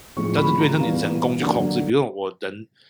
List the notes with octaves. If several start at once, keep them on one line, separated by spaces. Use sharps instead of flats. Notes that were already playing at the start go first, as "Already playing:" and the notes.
A2 F3 G#3 C4 C#6
B5
A#5
E3 G3 B3 F5
D3 F#3 A#3